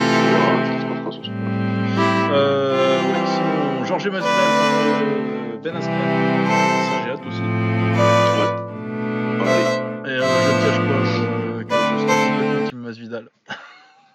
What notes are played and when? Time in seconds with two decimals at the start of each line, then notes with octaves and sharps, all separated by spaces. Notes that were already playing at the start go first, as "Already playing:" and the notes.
Already playing: C3 E3 A3 C4 F4 A4
1.22 A2 G3 C4
1.96 E4 G4
2.71 E3 G3 C4 F4
4.21 D3 A3 C4 B4 D5
5.71 C3 E3 G3 C4
6.45 A4 C5
7.21 A2 F3 C4
7.95 B4 D5
8.71 B2 A3 D4
9.46 C5 E5
10.20 A2 F3 B3 D4 C5 E5
11.70 D3 A3 C4 B4 D5
12.08 A4 C5